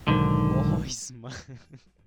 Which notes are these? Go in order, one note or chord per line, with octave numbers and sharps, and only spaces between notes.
B1 G#2 D3 D#3